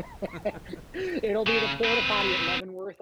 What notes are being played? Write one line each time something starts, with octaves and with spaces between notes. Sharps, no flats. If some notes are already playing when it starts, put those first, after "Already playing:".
C#3
C4 B4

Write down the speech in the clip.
It'll be the porta potty at Leavenworth.